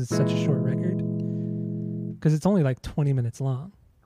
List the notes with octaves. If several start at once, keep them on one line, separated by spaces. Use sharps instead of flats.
A#2 E3 G#3 E4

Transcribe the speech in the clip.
it's such a short record. Because it's only like 20 minutes long.